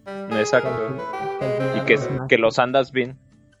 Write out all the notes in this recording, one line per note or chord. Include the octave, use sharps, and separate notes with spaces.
G3
G#4
A#4
A3
A2
B4
G4
G#3
C4
A2
B2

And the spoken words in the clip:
Que al, Exacto. que al final Y que, los que nacos- los andas bien.